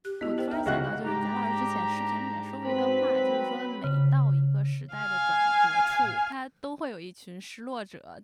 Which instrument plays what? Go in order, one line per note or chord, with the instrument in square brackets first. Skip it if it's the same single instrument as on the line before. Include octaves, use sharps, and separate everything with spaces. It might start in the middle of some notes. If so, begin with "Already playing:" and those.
[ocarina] G4 [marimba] F#6
[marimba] B3 F#4 [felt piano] D4 E4 D#5
[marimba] G4 A#4 G5 [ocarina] C5
[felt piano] D#4 G5 [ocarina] E5 [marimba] F6
[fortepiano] C#2 F#4 F#6 [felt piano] C#3 [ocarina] D#5
[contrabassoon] G#2 [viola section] D4 G4 A#5
[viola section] F#3 B4 B5 [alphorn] C4
[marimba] C#3
[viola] F5 G#5